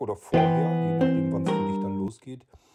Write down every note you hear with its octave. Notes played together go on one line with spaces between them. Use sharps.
E3 B3 C5 G5
C4 C5
G2 A#4